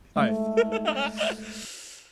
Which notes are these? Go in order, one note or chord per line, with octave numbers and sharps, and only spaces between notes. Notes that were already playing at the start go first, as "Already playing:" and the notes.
G#3 A3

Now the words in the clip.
はい。